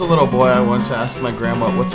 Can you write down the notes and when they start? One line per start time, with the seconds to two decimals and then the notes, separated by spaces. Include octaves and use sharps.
0.10 E3
0.21 F#3
0.32 G#3
0.44 F#3
0.54 G#3
1.44 F#3
1.67 F#3